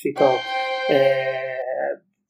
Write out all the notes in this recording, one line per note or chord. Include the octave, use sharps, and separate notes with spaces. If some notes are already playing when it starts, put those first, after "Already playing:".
C5 G5